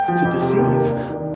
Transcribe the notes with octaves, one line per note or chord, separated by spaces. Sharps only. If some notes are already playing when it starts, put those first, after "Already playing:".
Already playing: G5
F3
F2
C3
D#2
A#3
D4
D#3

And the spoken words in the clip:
To deceive.